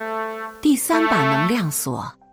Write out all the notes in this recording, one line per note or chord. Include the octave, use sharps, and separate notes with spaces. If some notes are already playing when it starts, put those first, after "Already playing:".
Already playing: A3
A3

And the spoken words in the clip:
第三把能量锁